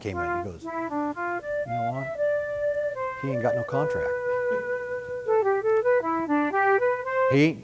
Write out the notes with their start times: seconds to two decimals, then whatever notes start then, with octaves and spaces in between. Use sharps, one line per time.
0.12 F4
0.63 E4
0.89 D4
1.14 F4
1.40 D5
1.66 F5
1.92 E5
2.17 D5
2.95 C5
3.32 D5
3.71 B4
5.25 A4
5.44 G4
5.63 A4
5.82 B4
6.02 E4
6.27 D4
6.52 G4
6.79 B4
7.04 C5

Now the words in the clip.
came in. He goes, You know what? He ain't got no contract. He